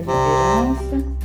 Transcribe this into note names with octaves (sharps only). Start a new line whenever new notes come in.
C3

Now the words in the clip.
liderança